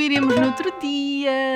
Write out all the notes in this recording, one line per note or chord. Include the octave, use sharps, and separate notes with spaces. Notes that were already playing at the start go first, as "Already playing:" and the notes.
F#4
C5
B4
D#4
C4